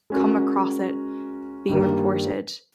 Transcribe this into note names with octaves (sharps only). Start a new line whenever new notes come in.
G#3 C#4 F#4 A#4
G2 D#3 G3 A#3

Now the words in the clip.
come across it being reported.